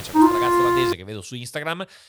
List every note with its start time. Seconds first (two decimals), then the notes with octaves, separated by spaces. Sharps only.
0.14 D#4
0.22 F4